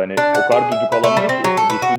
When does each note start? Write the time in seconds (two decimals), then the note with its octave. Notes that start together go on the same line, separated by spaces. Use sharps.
0.17 D4
0.35 F#5
0.52 G#4
0.72 E5
0.92 B4
1.04 A3
1.17 G3
1.29 C4
1.44 F#3
1.57 A4
1.70 B4
1.82 F#4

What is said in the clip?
Hani o kadar düdük alamıyor ki istediği hiçbir